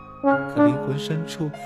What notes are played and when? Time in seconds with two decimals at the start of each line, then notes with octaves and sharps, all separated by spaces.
0.24 C#4
0.57 D4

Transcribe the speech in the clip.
可灵魂深处